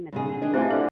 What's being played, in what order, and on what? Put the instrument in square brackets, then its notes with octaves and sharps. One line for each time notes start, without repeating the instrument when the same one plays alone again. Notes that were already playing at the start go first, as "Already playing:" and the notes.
[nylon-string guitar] G2 C3 G#4
D3
D4 G#4 D#5
[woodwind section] E3 F3 [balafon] A3 C4 [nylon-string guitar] G4
[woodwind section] D3 [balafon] A4 E5